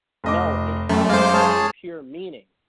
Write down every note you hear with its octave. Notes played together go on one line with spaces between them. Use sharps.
F1 D#5 D6
F#2 A3
G#3 C5 F5 D6
G#4 C#5 A5